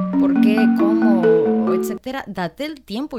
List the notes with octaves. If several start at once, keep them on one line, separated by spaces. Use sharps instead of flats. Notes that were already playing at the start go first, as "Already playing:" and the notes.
Already playing: F#3
C#4
A#3
A#3
E4
A#3
A4
A3
F#4